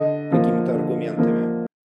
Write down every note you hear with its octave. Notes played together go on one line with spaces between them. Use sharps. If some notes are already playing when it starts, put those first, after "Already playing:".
Already playing: D3 D#5
F3 A#3
D3
F3 A#3